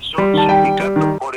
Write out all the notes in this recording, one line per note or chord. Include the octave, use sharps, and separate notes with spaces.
G3
D#3 A5
G3 G5
G3
G3
D#3